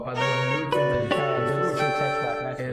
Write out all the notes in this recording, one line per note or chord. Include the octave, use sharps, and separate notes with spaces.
A#4 B4 C#5
F#4 B4 D5
D4 G4 A4 C#5
G5